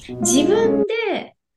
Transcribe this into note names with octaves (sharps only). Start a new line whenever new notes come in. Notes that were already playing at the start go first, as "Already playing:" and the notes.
B2
F4
G#3
G#3
C#4